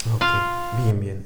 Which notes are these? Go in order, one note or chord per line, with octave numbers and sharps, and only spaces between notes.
F4 F5